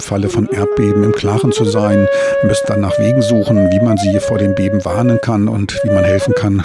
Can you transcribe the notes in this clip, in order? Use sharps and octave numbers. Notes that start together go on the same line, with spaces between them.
F#4
F4
G4
G#4
G#4
G4
G#4
A4
A#4
B4
C5
C#5
D5
D5
D#5
E5
F5
D#5
D5
C#5
C5
C#5
C#5
D5
C#5
B4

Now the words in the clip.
Falle von Erdbeben im Klaren zu sein. Wir müssen dann nach Wegen suchen, wie man sie vor dem Beben warnen kann und wie man helfen kann,